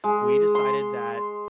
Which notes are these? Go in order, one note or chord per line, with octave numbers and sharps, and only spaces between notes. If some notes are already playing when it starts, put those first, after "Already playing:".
G#3
C6